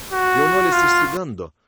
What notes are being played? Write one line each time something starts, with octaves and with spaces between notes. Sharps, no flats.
F#4
F4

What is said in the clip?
Jaunuolis išsigando,